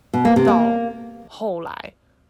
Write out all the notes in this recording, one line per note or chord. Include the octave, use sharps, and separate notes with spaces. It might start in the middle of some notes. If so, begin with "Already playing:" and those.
B2
A#3
C3
A#3